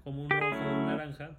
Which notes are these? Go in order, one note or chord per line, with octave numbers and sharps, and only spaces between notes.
G4
G#4
F#3 A3 C#4 E4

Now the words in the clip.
Como un rojo o un naranja.